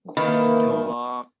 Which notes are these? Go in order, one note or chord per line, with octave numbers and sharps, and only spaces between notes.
D#3 E3 A#3 E4 B5